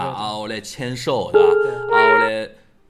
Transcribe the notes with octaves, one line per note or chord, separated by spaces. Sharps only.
G#4 A4 F6
A#4